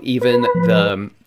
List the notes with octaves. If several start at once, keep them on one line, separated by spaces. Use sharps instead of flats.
B4
F3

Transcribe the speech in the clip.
Even the,